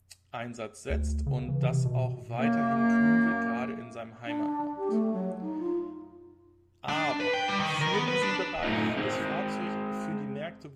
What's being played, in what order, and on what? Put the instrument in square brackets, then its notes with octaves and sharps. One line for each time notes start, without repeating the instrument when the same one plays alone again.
[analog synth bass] D2
C#3
E3
C3
B2
[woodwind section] F#2 A#3
[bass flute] D4
G4
A3
F#3
D#4
F4
[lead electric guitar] D4
B4
G5
G3
D#3
A#4
B3
B4
D4
[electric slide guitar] F#2 A2 A3 D#4 F4 D#5
G#3 C4